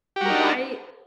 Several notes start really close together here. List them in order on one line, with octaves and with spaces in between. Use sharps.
G4 F#4 A#4 D#4 D4